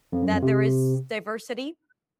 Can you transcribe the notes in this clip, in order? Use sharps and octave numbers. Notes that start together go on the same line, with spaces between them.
F2
F#2
F2
C3